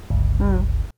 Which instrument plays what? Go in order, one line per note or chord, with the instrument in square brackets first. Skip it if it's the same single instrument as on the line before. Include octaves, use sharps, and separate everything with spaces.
[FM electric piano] G1 C#2